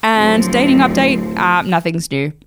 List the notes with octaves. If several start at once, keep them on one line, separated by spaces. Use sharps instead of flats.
D1 F#2 F3 C4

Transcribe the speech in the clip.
And dating update, uh, nothing's new.